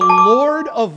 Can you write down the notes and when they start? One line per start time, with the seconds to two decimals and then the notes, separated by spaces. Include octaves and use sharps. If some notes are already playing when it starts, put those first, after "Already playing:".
0.01 D6
0.09 A5
0.18 D6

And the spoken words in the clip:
Lord of